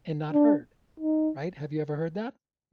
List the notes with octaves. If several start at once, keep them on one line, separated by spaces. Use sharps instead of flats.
D4
D#4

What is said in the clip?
and not heard right have you ever heard that.